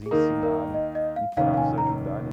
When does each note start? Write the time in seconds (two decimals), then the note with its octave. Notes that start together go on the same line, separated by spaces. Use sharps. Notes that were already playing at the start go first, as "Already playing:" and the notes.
0.06 G#4
0.11 D#2 D#3 A#3 D#4 A#4
0.43 A#4
0.74 D#5
0.95 D#5
1.16 F5
1.37 F1 D#2 D#3 C#4 F5
1.54 F5
1.57 G#5
1.78 A#5